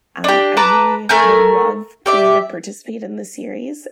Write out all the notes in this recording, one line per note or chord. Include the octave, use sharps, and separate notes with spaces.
D4 G4
B4 A5 A#5 D6
A3 A#4 G#5 G6
G4 D5 E5